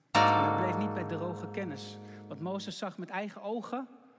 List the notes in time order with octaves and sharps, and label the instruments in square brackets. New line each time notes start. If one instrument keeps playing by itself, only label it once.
[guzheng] G#2 A#3 F#4 A4 D5 A#5